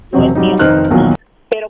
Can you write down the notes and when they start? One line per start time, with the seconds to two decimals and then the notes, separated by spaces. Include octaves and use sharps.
0.13 E1 C3 F#3 C4
0.35 F#3 G3 D#4
0.59 F1 D#3 D#4 C5 F6 F#6
0.90 B1 E2 A#2 D#3 F#3